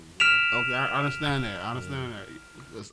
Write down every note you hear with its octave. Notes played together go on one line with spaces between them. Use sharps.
F6 B6 D7 E7 F7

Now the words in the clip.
You know. Okay, I understand that. I understand that.